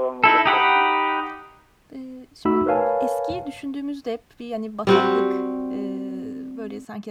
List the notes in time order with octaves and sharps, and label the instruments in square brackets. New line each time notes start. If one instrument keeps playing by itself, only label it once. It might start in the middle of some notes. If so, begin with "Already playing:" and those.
[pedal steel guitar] D#4 E4 A4
D#4 G4 F#5 B5
[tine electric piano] A3 D#4 F#4 B5 E6
A#4 B4 C#5 F5 G#5 A5
[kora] G3 C4 F#4